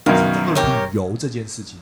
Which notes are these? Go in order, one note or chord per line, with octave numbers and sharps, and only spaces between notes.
F#2 B2 D#3 F5
G4 A#4 C#5